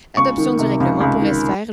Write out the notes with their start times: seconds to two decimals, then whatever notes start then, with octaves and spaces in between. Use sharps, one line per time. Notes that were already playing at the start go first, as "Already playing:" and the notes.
0.17 C#2 C#6
0.38 D#3
0.59 C3
0.80 C#2
1.00 C#2
1.22 D#3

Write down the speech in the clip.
l'adoption du règlement pourrait se faire